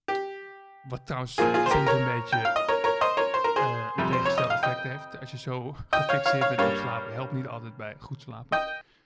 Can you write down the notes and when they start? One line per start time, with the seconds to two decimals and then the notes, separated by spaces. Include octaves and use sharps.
0.08 G4
1.38 A#2 F3 A#3 F4 G#4
1.54 F4 G#4
1.66 C5
1.70 G4 A#4
1.86 A#4 C#5
2.32 G5
2.45 F5
2.56 D#5
2.68 A#4 C#5
2.84 A#4 C#5
3.01 C5 D#5
3.17 A#4 C#5
3.34 C5
3.44 A#4
3.56 G#4 C5
3.98 F2 C3 G3
4.13 C5
4.25 C#5
4.38 D#5
4.50 F5
4.63 D#5 G5
5.93 D#5 G5
6.09 C#5 F5
6.26 C#5 F5
6.41 C#5 F5
6.58 G2 G3 A#3 C#5 F5
8.52 D#5 G5